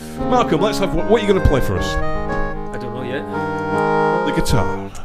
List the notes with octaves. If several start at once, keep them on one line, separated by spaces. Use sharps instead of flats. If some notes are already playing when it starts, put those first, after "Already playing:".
Already playing: D#2
C#3 C4
G#3 C#4
G2 D#4
D#3 C5
D#3 C#5
D#5
G#3
C#5
G#3
G2
D#3 A#4
G#3
F3
G2